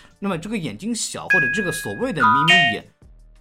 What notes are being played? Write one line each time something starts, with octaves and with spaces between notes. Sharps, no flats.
G#6 D#7
B5 D#6 F6 F#6
F5 A#6 C#7 D#7 F7 G7